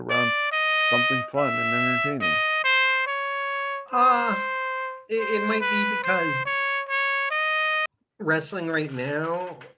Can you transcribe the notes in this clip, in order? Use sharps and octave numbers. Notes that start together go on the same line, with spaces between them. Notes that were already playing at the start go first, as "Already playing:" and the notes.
D5
D#5
E5
D#5
C5
C#5
C5
C5
B4
C5
C#5
C#5
D#5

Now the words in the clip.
around something fun and entertaining. Uh it, it might be because wrestling right now,